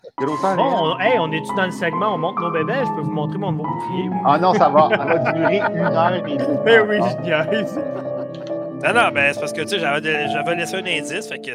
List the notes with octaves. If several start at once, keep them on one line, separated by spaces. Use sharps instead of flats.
C#4 B5
C6
C#4
B5
C#4 A#5
C3
C#4 A5
G#3
C3 B5
C3
B3 C6
B3
G#3 D6
D#3
G#3 A5
D#3
D#3
D#3
B5
A#2 A#5
F#3
F#3 G#5
A3
A3 G5
A#2
C4 E5
D#5
A#2
E5
C#4 D#5
G#3
D5
B2 C#5
B2
C#4 D5
C#5
D5
G#3
D5
C#4
D#5
B2
C4 D#5
E3
D5
C4
C#5
C3
C4 D5
E3
E3 D5
C3
A2 D5
A2
A3 D5
A2
E3
E3
F#5
A2 F5
E3
A3
D4
A3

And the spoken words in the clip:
grosseurs bon, on, hey, on est-tu dans le segment, on monte nos bébés? Je peux vous montrer mon nouveau bouclier, moi. Ah non, ça va, ça va durer une heure et demie. Mais oui, je niaise. Non, non, ben, c'est parce que tu sais, j'avais, j'avais laissé un indice, fait que